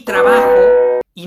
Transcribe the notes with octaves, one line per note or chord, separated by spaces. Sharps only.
B2
D4
C4
D#4
B2